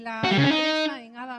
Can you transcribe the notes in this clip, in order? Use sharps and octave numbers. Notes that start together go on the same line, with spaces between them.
F#4
G3
C#3
C#4
D#4